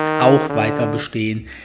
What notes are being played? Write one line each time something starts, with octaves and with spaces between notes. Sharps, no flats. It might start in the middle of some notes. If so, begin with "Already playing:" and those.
Already playing: D#3
D3